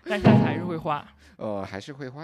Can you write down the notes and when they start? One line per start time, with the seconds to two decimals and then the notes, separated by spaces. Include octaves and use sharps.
0.24 A2 C3 E3 G#3 A#3